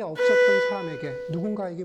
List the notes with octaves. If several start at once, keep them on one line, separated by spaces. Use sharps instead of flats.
B4